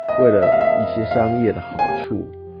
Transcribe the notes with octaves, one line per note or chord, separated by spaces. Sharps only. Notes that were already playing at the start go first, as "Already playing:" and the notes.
Already playing: E5
D#5
E5
F5
E5
F5
G#5